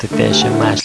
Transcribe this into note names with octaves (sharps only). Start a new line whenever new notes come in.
D3 A3
D2 G4
F#4
D3 A3 E4
D4